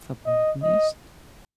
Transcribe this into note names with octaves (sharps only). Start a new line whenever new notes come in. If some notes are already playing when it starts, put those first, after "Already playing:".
D#5
D#5